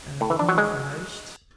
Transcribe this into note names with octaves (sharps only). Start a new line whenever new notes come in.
A2
E3
D4
F#3
G#3